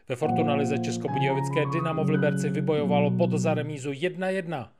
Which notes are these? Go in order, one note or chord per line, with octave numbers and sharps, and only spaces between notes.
A#2 F3 F#5
C#3 F3 G#5
A#5
B5
C#6
D#6
C#3 F#3
F#6
B2 F#3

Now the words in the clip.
Ve Fortuna Lize Českobudějovické Dynamo v Liberci vybojovalo bod za remízu 1-1.